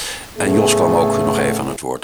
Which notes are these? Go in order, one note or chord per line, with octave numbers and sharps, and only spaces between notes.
A2 C#3 A3 B3 G#4